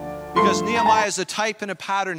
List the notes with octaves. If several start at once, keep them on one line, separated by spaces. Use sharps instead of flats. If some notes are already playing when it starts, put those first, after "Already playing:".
Already playing: D2 D3 F3 A#3 D5
G2 F3 A3 C6
A#5
A5